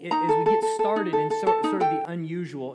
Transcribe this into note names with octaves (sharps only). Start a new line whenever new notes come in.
D#4 A#5
A4
A4
A4
A4
D#4
A4
A4
A4 A5
D#4
A4 G5